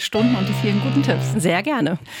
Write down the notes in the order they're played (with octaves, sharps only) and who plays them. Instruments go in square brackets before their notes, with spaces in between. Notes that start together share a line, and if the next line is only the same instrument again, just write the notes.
[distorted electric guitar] C2 E5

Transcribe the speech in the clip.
Stunden und die vielen guten Tipps. Sehr gerne.